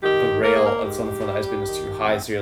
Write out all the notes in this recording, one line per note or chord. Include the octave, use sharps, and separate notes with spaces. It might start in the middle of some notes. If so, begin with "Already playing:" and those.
D#3 G4
A#3 A#4
G#4
A#4
G#2 G4
G3
D#3
C4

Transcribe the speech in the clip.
the rail that's on the front of the ice bin is too high, so you're